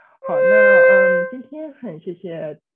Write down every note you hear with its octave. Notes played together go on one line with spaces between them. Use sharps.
C5